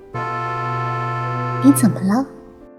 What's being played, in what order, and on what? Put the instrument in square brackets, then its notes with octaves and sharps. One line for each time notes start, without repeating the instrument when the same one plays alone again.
[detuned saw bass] B2 [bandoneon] F4 A4